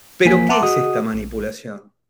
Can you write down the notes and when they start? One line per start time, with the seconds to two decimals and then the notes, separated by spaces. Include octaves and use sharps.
0.25 G1 F3 A#3 G#5 B6
0.49 E5 F#5 A5 A#5 C6 D6
0.63 F#4 G#4 D#5 F#5 D#6
1.13 A#1